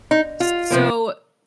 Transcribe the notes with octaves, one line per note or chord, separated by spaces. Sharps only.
D#4
F4
C3 F3 A#3